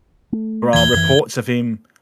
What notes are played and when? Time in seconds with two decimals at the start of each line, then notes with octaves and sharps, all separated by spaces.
0.32 A3
0.73 E2 E3 F3 G#6 G7
0.93 F#2 E3 G#6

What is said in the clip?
There are reports of him